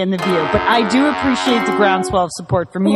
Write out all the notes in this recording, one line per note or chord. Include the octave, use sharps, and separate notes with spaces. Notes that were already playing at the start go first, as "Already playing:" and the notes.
F#2 D#4 F4 A4
C4 C#4 F#4 C6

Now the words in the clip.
and the view, but I do appreciate the groundswell of support from you.